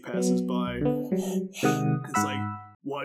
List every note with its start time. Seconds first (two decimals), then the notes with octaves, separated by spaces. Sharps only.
0.14 F#3 B3
0.67 B1
0.81 D3 B3
1.12 F#3 G3
1.63 C3 D#3 G#3 F#5 D#6
2.14 G#2 F#5 B5 E6